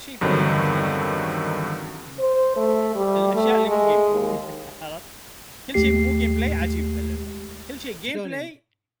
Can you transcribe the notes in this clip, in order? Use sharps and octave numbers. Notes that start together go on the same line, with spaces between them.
E2 G2 D3 D#3 F#3 C4
C5
A3
G3
A3
G#3
D#2
D#2 G#3 A3 G4 C7